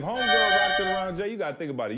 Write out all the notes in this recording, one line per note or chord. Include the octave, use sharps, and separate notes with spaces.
D5 F#5 G6 A#6